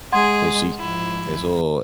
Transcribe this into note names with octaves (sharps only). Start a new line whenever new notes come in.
G#3 G#4 F#5 C6 G#6
G#2 F3 E4